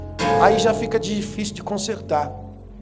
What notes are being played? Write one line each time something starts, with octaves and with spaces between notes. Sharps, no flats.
A2 D3 F3 F#3 G#3 A#3